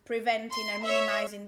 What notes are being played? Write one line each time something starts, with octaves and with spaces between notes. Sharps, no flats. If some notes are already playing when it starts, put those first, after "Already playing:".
C6
C#5 E5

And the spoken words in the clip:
preventing or minimizing